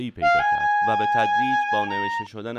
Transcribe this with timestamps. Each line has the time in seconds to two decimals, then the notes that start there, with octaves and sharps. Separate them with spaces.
0.21 F5
0.39 G#5
0.58 G#5
1.89 A#5